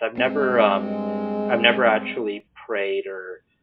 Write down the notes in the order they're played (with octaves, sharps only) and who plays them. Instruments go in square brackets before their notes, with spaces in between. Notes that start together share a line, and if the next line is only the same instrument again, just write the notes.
[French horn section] G2 G#3 [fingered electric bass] C4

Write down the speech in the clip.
I've never um, I've never actually prayed or